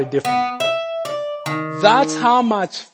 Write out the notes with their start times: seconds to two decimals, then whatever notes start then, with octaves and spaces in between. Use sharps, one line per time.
0.25 B3
0.60 E5
1.05 D5
1.46 D#3